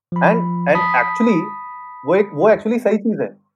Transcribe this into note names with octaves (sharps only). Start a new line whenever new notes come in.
F3 B5
A5 B5 D#6 B6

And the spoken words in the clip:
एंड एंड एक्चुअली वो एक वो एक्चुअली सही चीज़ है